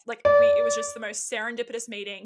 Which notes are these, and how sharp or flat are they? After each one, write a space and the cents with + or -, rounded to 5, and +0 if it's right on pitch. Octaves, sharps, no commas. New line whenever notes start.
D5 -25